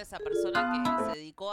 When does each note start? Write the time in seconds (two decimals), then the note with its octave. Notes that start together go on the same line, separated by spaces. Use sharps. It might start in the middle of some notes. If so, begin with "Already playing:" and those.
0.20 G#4 A4
0.33 F4 D5
0.55 B3 F4 A5 D#6 F#6
0.85 E4
0.98 A3 C4